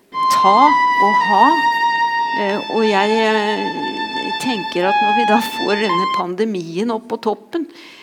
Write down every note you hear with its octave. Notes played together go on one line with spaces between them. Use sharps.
C6
B5
A#5
A5
A5
G#5
A5
C6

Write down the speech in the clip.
ta og ha. Eh, og jeg eh, tenker at når vi da får denne pandemien opp på toppen,